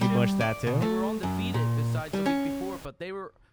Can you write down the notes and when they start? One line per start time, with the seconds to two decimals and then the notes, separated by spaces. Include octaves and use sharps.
0.01 G3
0.41 D5
0.67 B2
0.82 A3
1.23 F#2
1.54 A#2
2.13 G3
2.26 C#4